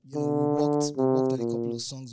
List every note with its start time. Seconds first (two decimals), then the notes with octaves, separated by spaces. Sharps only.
0.15 D3
0.97 C3
1.38 A#2